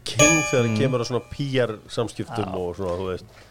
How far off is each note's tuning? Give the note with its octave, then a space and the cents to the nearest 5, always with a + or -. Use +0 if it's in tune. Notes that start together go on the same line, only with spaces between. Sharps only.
D5 +20 G#5 +0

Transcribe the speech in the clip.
king þegar Mm. það kemur á svona PR samskiptum og svona, þú veist